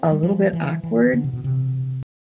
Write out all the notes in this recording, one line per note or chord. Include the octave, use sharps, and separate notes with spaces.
G3
F3
E3
E3
D3
C3
B2
C3